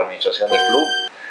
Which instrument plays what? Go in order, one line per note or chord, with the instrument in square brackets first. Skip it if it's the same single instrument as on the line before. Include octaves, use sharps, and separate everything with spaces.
[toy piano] F#4 A#4 F#5 [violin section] G6